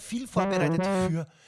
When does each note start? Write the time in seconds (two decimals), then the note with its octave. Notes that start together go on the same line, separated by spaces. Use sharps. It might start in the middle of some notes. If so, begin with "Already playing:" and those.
0.37 F#3
0.45 G3
0.52 F#3
0.61 D3
0.69 E3
0.78 F#3
0.86 G3
0.95 F#3